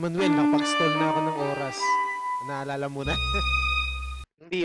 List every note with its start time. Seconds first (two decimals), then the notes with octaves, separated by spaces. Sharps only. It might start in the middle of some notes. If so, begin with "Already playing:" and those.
0.17 D4
0.59 D5
0.97 D#4
1.38 G4
1.79 B5
3.05 C2 D#6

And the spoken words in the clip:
Manuel, nakapag-stall na ako ng oras. Naalala mo na? Hindi